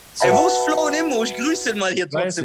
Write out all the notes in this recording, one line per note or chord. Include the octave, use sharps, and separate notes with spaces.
F#4 B4 E5 F#5 A5 B5